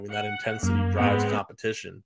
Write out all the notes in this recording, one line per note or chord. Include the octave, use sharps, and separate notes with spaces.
F#5
F#2 A#3
G#2 G#3 B3 C4 F#5 C#7